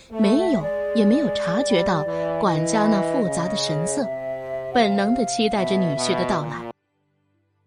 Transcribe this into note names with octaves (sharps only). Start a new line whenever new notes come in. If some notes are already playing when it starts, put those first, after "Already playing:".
A3
E5
G#3
D5
G3
E3
E3 D#5
C#3
C3 E5
F#5
F5
B2 E5
B2
A#2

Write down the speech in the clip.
没有也没有察觉到管家那复杂的神色，本能的期待着女婿的到来。